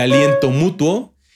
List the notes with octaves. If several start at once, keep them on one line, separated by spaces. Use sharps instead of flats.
C#5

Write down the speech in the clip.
aliento mutuo.